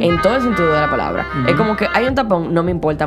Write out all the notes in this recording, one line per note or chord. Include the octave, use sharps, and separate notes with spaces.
G#4
D#4
D#4
D4
F4
D#4
D4
D#4
F4